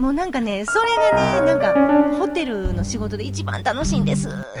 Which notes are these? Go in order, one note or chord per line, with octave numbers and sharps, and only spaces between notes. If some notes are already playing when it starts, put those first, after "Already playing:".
F6
A#5
D#5
C2
C#5
D5
C#4
D4
G2
D3 G3